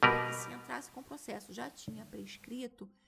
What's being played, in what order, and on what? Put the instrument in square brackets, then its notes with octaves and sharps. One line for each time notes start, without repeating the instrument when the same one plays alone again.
[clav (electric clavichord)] B2 G3 A#4 B4